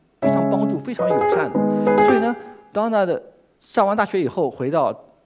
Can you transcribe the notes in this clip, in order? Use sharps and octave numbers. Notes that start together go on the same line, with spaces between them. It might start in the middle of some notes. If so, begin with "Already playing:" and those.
C#3 G#3 C#4 C#5 E5
B4 D#5
G#4 B4
G#4
G4 A#4
D#3 G#3 B3
G#4 B4
G#4
G4